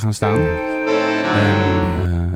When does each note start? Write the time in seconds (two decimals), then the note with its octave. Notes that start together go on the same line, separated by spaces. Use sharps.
0.22 D#4 A4 C5 G5
0.87 A2 C4 C#4 A4
1.23 D3 F#3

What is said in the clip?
gaan staan. Mhm. En uh,